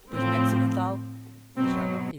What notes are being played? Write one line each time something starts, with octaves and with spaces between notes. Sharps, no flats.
A2 F3 C4
B2 F#3 C4